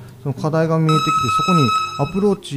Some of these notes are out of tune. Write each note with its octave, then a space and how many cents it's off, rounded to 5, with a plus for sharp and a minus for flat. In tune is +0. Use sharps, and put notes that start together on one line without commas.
E6 -40